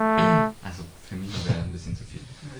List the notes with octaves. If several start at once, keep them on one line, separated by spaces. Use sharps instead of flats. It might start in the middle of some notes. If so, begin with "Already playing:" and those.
Already playing: A3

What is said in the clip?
äh, Also für mich wäre ein bisschen zu viel.